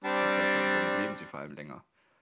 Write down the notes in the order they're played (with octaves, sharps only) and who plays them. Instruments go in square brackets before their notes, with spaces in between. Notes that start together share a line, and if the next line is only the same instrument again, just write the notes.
[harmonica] G3 C4 D4